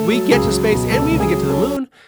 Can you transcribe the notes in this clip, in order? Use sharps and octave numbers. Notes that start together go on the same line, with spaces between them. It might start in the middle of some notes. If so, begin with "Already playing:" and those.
Already playing: A3 A4
F#3
C#2 G#4
F#3
B2
C#2 A4
C#2
G#4
F#3
C#4 A4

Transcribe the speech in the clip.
we get to space and we even get to the moon.